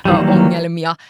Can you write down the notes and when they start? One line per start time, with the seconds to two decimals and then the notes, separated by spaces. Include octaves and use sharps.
0.05 G3
0.08 E3
0.11 D#3
0.14 F#3
0.17 A#3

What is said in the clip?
ongelmia